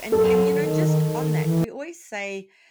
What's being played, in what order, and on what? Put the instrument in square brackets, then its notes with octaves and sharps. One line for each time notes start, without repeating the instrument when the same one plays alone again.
[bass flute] F#3 [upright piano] A4
[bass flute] D#3
D#3
E3